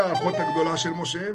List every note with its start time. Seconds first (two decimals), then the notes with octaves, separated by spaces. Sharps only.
0.14 G5
0.21 A4
0.27 G4
0.33 D#5
0.39 A5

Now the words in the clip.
האחות הגדולה של משה,